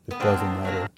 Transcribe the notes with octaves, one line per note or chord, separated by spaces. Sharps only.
B3
F#3 A#3 C4 D4
F#3 A#3 D4